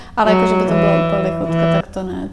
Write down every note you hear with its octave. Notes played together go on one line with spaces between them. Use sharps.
F#3
E3
E3